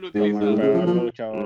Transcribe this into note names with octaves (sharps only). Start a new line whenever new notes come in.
G#2
G#2
A2
C#3
F3
F3